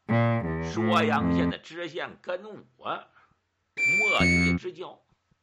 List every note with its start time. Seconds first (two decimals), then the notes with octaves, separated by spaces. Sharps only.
0.10 A#2
0.46 E2
0.77 A2
1.18 F2
3.79 D7
4.20 F2 C#7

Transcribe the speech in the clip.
舒阳县的知县跟我莫逆之交，